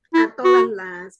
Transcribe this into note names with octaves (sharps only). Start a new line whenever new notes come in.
E4
F#4